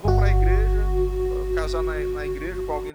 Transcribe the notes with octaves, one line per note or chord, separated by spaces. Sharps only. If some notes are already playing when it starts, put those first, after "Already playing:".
G1 F#4